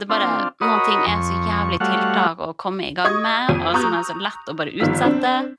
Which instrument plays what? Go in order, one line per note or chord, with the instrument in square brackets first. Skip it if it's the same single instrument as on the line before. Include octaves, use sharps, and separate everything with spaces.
[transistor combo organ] C4 D4 F4
F#4 A#4 C#5 D#5 B5 D#6
F2 C#6
G3 A3 F#4 C#5 F5 F#5
[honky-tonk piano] D#5 C#6 D#6 G#6
F2 D#7
A#5 C#6 D#6 E6 F#6 G6
G1 D#3 F3 F4 E6 B6
C4 D4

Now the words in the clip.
Det er bare Noen ting er så jævlig tiltak å komme i gang med, og som Mm. er så lett å bare utsette.